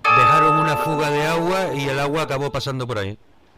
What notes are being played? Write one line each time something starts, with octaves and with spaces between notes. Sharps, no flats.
G#4 A4 D5